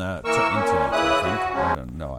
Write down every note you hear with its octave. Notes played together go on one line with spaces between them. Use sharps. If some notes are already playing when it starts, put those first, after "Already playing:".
E3 A#3 A#4 C#6 E6
A#2 C#4
C#3 E3 E4 B4 D#6 F#6
F#4
F3 F#3 G#3 C#4